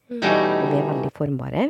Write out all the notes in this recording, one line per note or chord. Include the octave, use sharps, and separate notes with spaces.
B2 E3 G3 A3 C#4 D#4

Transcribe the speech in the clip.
Mm. Og vi er veldig formbare.